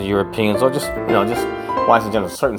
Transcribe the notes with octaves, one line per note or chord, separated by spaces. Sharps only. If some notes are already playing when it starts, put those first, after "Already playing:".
Already playing: A2 E5
F3
F3 D5
E5
A2
F4 F5
F5
A2 G4 G5
B5
C4 C5 C6
C4